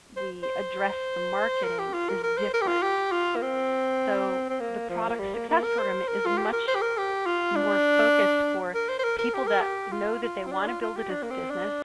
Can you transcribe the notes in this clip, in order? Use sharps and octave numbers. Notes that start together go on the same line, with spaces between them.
C5
C5
A#4
G4
F4
A#4
A#4
C5
A#4
G4
F4
G4
F4
A#3
C4
C4
A#3
F3
A#3
G3
A#3
A#3
A#4
C5
A#4
F4
G4
A#4
C5
G4
A#4
G4
F4
D4
A#4
C5
C5
A#4
A#4
G4
A#4
G4
F4
F4
C4
D4
F4
F4
G4
D4
A#3
C4
D4